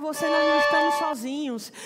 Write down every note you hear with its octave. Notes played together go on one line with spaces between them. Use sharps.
D5 A5 C#6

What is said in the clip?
você, nós não estamos sozinhos.